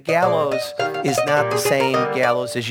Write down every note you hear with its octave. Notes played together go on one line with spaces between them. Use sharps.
D#5
A#2 G#3 C4 D5
D#5
D#3 G3 F5
F5
F5
D#5
D5
A#2 G3 A#3
G#4
G#4
A#4
D3 G3 A#3 D#5
D5